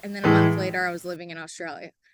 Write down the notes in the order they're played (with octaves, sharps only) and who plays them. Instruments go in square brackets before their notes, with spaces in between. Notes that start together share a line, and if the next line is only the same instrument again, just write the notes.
[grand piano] A2 E3 G#3